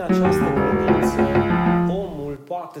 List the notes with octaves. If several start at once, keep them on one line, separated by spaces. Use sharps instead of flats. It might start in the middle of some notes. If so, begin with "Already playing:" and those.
F#3
D#2
C#3
E1
E1
C#2
C#2
C#2
C#2
F3
F3